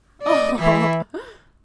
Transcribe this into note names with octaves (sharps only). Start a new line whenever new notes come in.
D5 D#5
E3 E4